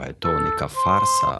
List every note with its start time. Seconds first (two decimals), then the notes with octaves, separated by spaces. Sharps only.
0.24 A4
0.76 C5